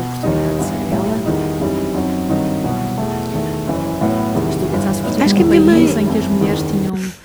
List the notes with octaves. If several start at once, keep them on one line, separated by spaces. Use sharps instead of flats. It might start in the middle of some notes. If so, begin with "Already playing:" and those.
Already playing: B2
D#2 D#3 G3 D#4
G1 G2 E3 B3 E4
B1 A2 G3
E2 D#3 G3 D#4
F#2 E3 G3 C4 D#4
F#2 F#3 C4 D#4
G2 D#3 F#3 C4 D#4
C2 B2 F#3
E2 B2 A3
E2 D#3 A3
F#1 F#2 E3
A2 F#3 B3 E4
E2 C3 D#3 G3
G1 G2 E3
A2 F#3 B3 D#4
E1 E2 D#3
F#2 D#3 G3
F#2 E3 A3 C4 E4
F#1 E2 D#3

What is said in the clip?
oportunidade de ser ela. E estou a pensar sobretudo acho num país mãe... em que as mulheres tinham